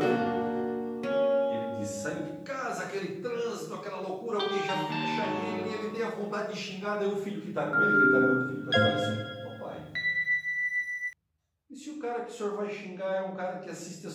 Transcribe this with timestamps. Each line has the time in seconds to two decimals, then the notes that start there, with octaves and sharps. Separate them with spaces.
0.01 A#3 D4 F#4
1.03 C#4
4.40 G4
4.69 D#3 A#5
4.89 D#2 A5
5.21 G#2 F#3
7.73 G#3 G#4 F6
7.91 C4 D4 G4
8.72 A2 C5 F5 G#6
9.95 B6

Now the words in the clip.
a vida. Ele diz, saiu de casa, aquele trânsito, aquela loucura, alguém já fecha ele, ele tem a vontade de xingar, daí o filho que está com ele, que ele está levando o filho para a escola, assim, ô pai, e se o cara que o senhor vai xingar é um cara que assiste as